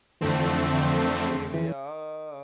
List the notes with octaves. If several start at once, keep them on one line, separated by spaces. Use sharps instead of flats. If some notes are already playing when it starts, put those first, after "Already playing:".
F2 D3 E3 A3 C4
E3